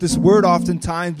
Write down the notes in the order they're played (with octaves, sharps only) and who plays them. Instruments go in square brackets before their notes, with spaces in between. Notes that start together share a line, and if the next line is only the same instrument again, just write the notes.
[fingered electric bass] F3 A#3 C4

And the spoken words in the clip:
this word oftentimes.